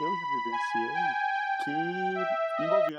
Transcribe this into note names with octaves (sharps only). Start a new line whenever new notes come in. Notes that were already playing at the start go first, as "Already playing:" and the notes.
Already playing: B5
G#5
G5
G5
E5
D#5